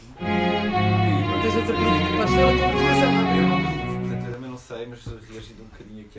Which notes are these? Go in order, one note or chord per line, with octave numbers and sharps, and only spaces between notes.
F#2 F3 G#3 G#4
G#1 G#2 F3 F#4
F#2 D#3 G#3 F4
F2 D#3 F#3 F4
C#2 B2 F#3 F#4
F#2 C#3 F#3 G#4
D#2 C#3 F#3 F#4
B1 B2 F#3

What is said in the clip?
Eu, não tens outra provocação? Podes ter outra provocação? Eu não li o livro, portanto eu também não sei, mas reagindo um bocadinho aqui